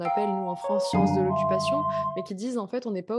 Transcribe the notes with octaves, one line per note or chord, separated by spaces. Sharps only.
F5 G5 A#5 E6
B4 C#5
F#2 D3 G3 D4 F5 G#5
E5 C6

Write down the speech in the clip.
appelle nous en France science de l'occupation, mais qui disent en fait on n'est pas